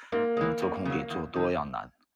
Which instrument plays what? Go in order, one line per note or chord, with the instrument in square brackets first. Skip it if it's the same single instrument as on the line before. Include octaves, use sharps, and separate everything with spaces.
[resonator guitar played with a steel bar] G#2 [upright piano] A#3
[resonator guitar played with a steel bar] E3 G#3
F#2
C#3 F#3
E2
C3 D#3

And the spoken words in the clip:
呃，做空比做多要难